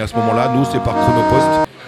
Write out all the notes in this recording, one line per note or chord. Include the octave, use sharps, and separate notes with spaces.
A#3
F#2
D#4
D#3